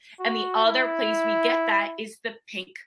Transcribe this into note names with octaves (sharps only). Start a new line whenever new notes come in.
F#4
E4